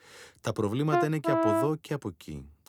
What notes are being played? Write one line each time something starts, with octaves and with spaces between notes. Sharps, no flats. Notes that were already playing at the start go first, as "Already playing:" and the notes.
F4
E4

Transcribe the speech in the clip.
Τα προβλήματα είναι και από εδώ και από εκεί.